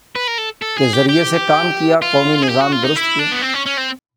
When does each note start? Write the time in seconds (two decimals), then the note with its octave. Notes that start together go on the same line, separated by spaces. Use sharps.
0.16 B4
0.28 A#4
0.38 A4
0.62 A4
0.78 G#4
0.94 G4
1.09 G4
2.02 F4
2.42 G#4
2.49 G4
2.60 F#4
2.72 F4
2.84 D#4
2.96 E4
3.19 D4
3.31 B3
3.42 C4
3.54 C#4
3.66 C#4
3.77 C4